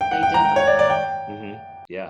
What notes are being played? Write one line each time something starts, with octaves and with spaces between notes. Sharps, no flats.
G5
F#5
G5
A#5
G5
C#5
D5
D5
G5